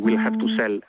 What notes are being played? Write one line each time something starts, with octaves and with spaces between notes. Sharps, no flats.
A3